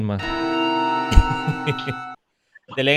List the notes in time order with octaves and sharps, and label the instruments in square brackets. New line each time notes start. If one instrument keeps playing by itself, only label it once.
[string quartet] C3 G4 A4 [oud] D#3 E4 [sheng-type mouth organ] F#5 E6 [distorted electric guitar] A#5